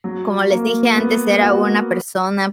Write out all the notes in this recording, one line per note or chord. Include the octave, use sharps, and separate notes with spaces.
F#3
A#3
B3
F#4